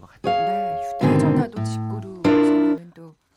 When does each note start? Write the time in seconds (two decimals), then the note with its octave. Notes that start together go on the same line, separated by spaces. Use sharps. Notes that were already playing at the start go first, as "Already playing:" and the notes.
0.24 G#4 C#5 F5
1.01 G#2 B2 D3 D#3 C4
1.56 A2
2.24 D4 E4 F4 A#4 D5